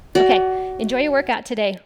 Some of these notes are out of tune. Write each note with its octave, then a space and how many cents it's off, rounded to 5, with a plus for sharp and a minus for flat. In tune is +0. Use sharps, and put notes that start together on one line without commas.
F#4 +20 D5 -20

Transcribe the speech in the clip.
Okay, enjoy your workout today.